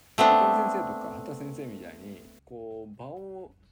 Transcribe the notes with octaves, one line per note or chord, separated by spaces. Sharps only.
A3 B3 C4 D4